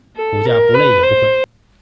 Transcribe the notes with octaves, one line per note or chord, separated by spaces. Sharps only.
A4
A#4
B4
C5